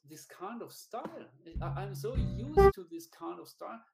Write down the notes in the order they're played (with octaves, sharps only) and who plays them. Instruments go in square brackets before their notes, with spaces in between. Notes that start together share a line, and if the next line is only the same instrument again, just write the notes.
[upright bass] C#3
B2 G3
[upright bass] B1 C3 [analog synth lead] G4